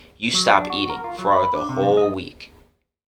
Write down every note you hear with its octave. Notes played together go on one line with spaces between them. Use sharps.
F#3
D4
F#4
A#4
F4
F#3
B5
D4
C3
F#2
D#5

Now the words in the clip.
you stop eating for the whole week